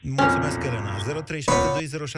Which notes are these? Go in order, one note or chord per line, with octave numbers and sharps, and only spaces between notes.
B1 F2 A#2 C#4
A#2 B3 C#4 B4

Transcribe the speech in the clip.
Mulțumesc, Elena. 0372069599.